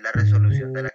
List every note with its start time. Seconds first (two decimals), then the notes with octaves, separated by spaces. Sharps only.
0.15 G#2
0.50 C#3
0.59 C3